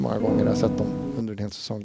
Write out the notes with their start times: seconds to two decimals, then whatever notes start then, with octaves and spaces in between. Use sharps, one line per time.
0.20 A#3
0.27 G1 F#2 D#3 B3
1.03 C#3